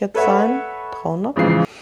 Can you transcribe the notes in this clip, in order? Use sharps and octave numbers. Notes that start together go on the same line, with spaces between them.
A4 B4 C#5 E5 F#5
A1 G#2 C#3 E3 F3 C7